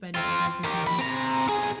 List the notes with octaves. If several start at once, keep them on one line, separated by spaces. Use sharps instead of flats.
C4 F4
D#3 G4
D#2 B5
C4 A#5
B1 G#4